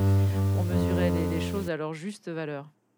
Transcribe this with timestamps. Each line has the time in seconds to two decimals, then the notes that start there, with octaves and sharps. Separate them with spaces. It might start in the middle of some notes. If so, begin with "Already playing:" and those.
Already playing: G2
0.32 G2
0.70 F2